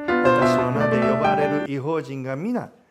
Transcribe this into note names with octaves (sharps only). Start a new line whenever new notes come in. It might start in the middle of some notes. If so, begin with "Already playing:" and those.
Already playing: D4
B3 F4
B2 C5
B2 E5
B2
A3
D5
A3
E5
A3
G3 G5
D4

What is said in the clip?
私の名で呼ばれる違法人が皆、